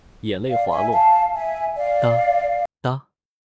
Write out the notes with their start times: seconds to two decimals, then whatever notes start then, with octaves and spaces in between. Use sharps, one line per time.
0.49 D5 F5
0.72 E5 G#5
0.92 F5 A5
1.34 E5 G#5
1.77 D5 F5